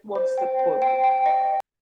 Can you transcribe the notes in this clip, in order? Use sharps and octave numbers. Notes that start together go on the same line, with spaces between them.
C5
G5
C5
G5
G5
D#5